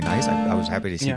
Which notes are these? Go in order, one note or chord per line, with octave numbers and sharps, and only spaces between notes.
A3 A#3 D4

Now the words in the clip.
nice. I, I was happy to see Yeah.